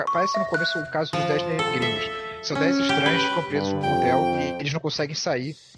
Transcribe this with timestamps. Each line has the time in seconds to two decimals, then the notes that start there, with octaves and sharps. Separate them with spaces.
0.07 C#6
0.34 E5
0.54 F#6
1.13 F3
1.59 A4
1.82 E5
2.55 C#4
2.89 G4
3.06 B4
3.52 G2
3.83 F2 G5